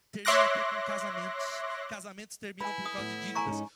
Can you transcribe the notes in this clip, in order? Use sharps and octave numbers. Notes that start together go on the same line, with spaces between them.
C#5 E5 C6 D6 F#6 A#6
E4 B4 G#5 B5
D#6
A2 B3
G#5 A#5 C#6
G#2 C#4 D#4